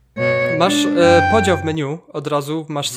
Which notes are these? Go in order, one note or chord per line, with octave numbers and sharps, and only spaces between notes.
B2 C#5
G#3 D4
F#2 G5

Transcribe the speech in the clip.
Masz e, podział w menu od razu, masz hmm.